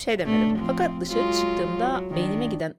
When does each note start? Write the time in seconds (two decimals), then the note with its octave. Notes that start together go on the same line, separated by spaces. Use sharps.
0.25 A2 A3 D4
0.58 F3 C4
1.07 F#3 G#3 F4
1.76 F#3
2.10 D#3 D4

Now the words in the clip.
şey demedim. Fakat dışarı çıktığımda beynime giden